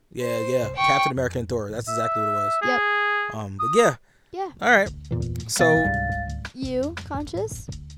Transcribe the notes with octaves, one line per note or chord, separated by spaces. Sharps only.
C5
G5 C#6
E5
G#4
D#6
E2 A#2 E3
B2 E3 B3 F5 A6
C#2 G#2 G3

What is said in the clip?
yeah, yeah, Captain America and Thor. That's exactly what it was. Yep. Um, but yeah, Yeah. all right. So You Conscience?